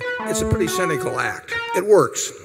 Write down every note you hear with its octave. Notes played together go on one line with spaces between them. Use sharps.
B4
A3
F#4
A#4